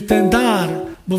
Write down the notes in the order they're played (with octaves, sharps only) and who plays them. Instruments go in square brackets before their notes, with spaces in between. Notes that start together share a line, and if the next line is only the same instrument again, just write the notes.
[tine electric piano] E4 F#4 C#5 F#5